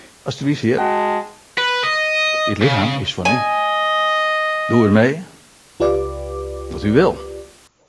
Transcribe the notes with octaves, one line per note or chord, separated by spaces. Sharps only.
G#3 F#4 G5 A5
B4
D#5
C#3
D#5 G#5
C#2 F4 G4 B4 D5 D6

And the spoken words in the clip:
alsjeblieft heer, dit lichaam is van u. Doe ermee wat u wil.